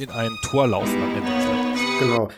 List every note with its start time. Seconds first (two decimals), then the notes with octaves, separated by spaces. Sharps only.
0.10 D#6
0.81 G3 G#3 B3 D#4 E4
1.23 A#3 B3 D#4 B4 C#5 F#5
1.74 C3 B4 D#6 C#7